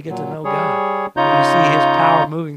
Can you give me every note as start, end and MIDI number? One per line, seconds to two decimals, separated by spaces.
0.09 0.33 46
0.09 0.33 54
0.45 1.06 55
0.45 1.06 68
0.45 1.06 73
1.17 2.23 49
1.17 2.23 63
1.17 2.23 65
1.17 2.23 73
1.17 2.23 82
1.17 2.23 91